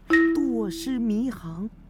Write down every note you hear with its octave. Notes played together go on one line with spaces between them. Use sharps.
E4 A#6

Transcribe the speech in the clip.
堕失迷航，